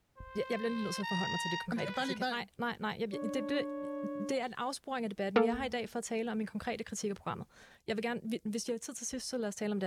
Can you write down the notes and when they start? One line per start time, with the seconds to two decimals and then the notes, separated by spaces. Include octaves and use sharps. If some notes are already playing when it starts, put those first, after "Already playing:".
0.17 C5
1.03 A#5
1.77 B4
3.13 D4 C#5
5.36 A#3 A4 A#4